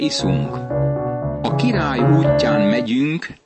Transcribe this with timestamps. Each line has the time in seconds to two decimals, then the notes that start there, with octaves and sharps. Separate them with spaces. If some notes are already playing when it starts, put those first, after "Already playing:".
Already playing: C#4
0.19 C#2
0.45 B2
0.70 C#2 D4
0.96 B2
1.22 D2
1.47 C#3 E3
1.73 D2
1.99 C#3 E3
2.24 D2 D4
2.50 D3